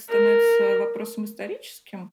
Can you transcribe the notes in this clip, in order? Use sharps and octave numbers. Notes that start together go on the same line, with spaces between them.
A#4